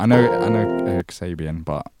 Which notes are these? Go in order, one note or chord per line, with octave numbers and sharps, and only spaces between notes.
F3 A#4
F3
C3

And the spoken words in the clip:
I know, I know uh, Kasabian, but